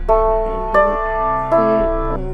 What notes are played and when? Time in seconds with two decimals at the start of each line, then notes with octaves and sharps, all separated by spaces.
0.08 A3
0.74 D5
1.51 E4